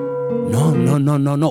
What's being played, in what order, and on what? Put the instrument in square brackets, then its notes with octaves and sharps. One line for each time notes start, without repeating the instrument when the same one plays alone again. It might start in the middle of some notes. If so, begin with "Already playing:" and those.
Already playing: [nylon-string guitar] C#3 [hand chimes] B4
[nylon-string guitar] A#3
[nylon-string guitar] F3 [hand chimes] A4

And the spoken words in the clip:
No, no, no, no, no.